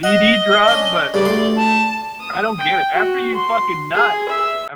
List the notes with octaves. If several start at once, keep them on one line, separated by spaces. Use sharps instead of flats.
D#5 F#5
C#4 D4
G2 C#3 D5
D2 C6
A5
D#6
G5
F#4
C6
G#4
E5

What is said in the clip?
ED drug, but I don't get it. After you fucking nut, I